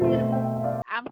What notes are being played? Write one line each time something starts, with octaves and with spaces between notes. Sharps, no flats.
B2 A3 C4 C5 E5
E5 G5
E5
D5 F5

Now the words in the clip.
here to put I'm